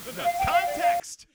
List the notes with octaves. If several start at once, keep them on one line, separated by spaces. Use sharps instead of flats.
F5
G5
F5
D5
F5